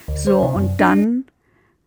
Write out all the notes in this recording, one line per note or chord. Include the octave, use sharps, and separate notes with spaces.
D2
C5
C3
F#2
D4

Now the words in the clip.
So, und dann,